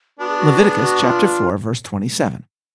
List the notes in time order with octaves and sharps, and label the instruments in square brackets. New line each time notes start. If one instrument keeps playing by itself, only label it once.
[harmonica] B3 D4 [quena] F#4
[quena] G#4
F#4
B4
G#4
F#4
F4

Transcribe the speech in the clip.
Leviticus chapter 4 verse 27.